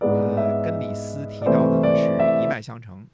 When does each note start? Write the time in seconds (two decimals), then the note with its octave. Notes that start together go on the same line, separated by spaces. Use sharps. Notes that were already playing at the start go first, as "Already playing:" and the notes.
0.01 G#2 G#3 B3 D5
0.37 E5
1.42 D5
1.46 C3 E3 A3 C5
1.83 D5
2.20 E5